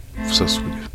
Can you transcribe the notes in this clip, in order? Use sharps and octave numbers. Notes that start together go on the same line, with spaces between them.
A3 C4